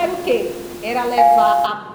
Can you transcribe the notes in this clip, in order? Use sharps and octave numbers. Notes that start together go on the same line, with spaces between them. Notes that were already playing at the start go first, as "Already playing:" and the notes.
Already playing: F4
F5 G#5